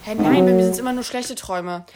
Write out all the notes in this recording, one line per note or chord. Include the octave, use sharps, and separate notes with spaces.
G#2
D#3
C3
F#3